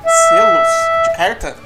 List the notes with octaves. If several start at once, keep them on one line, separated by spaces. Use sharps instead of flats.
E5